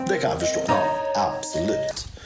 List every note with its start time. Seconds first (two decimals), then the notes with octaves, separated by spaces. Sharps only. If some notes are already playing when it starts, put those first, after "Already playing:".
Already playing: C4
0.11 A#4
0.40 D#5
0.69 D#4 C#5
1.53 D#5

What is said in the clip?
Det kan jag förstå. Ja. Absolut.